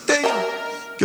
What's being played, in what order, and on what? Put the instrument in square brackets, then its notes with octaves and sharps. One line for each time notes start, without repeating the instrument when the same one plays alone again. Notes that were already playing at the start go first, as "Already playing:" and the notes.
[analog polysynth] A#4 [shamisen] D#5 E5 A#5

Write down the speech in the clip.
tenho. Que